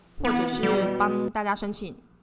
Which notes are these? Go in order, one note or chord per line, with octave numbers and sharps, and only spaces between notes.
D3
E3 B3
B2
G3